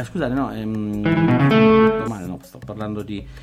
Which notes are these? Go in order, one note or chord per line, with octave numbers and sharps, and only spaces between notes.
E3
E3
B2
C#3
A3